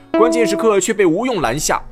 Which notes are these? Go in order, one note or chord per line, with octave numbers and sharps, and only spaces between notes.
E4